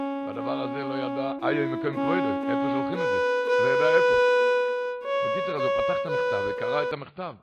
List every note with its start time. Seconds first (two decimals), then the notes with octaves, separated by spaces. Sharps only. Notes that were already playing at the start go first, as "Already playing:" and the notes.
Already playing: C#4
0.38 C#4
1.40 E4
1.93 C#4
2.44 C#4
2.96 B4
3.49 B4
5.04 C#5
5.57 C#5
6.08 B4
6.60 B4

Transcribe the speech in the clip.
והדבר הזה לא ידע, איי מקום כבודו, איפה שולחים את זה? לא ידע איפה. בקיצר, אז הוא פתח את המכתב וקרא את המכתב.